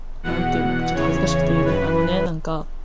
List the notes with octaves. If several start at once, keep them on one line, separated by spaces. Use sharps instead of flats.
E2 B2 F#5
E2 C#3 E3 C#5
F#2 E3 B4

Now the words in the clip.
なんていうのかちょっと恥ずかしくて言えない。あのねなんか